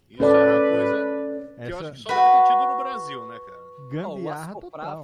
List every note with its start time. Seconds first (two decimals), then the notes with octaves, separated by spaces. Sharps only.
0.20 C#4 A4 B4 D5
2.09 F#4 B4